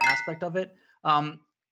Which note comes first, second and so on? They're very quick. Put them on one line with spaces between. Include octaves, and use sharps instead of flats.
A#5 C7 F#6 B6